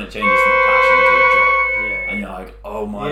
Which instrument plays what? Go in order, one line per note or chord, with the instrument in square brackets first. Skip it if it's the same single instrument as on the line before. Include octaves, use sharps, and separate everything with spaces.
[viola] B4 C5 [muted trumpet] C#6 [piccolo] C#7